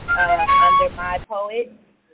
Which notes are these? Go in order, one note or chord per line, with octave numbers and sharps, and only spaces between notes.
F6
G6
F5
G#5
C#6